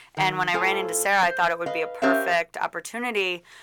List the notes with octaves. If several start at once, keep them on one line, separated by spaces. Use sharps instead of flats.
D#3 A#4
A2 F4 A4 C5 G#5
C5
B4 D#5 F5
C#4 G4 A#4 C5 E5 F5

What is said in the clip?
And when I ran into Sarah, I thought it would be a perfect opportunity